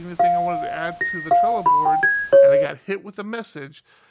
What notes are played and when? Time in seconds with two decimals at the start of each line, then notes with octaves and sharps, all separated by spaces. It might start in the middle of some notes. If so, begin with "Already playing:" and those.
0.19 F5
1.01 A#6
1.31 F5
1.66 B5
1.85 G5
2.03 G#6
2.33 C#5